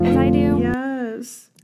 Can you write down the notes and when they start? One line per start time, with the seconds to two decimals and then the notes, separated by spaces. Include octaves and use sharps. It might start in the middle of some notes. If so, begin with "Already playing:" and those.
Already playing: F1 F3 F4
0.11 F2 D3 A3